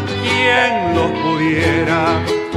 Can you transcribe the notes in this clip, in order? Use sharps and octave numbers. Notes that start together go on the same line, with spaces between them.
B4
A#5
C5 F5
E4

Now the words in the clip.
quien los pudiera,